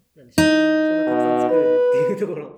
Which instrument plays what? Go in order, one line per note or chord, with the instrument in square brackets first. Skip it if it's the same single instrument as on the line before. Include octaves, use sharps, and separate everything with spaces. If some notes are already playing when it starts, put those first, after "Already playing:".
[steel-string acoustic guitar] D#4
[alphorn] B2
B4